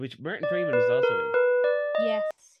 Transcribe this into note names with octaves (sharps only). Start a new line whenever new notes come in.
D5
B4
A#4
B4
D5
D#5